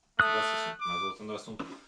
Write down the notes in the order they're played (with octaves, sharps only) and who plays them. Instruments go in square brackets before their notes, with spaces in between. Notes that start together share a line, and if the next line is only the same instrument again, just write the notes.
[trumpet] A3 [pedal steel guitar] D#6 F#6
[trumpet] D6